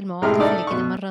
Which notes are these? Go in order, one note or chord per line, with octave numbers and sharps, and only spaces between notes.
A2 C3 G#3 G#4 A#5 F6
D#4 A4 D5 E5
B2 C#6